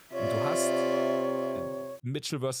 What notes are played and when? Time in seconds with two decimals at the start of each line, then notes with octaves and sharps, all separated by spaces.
0.12 C3 F4 C#5 D5 E5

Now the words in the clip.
Und du hast äh, Mitchell vs.